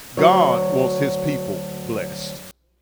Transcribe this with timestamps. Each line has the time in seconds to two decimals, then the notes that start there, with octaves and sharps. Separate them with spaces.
0.17 D2 F#3 C#5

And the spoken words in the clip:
God wants his people blessed.